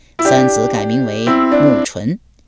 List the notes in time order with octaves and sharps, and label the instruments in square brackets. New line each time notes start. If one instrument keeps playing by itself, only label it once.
[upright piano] E4
D4 G4
C4 E4
D4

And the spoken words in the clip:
三子改名为穆纯。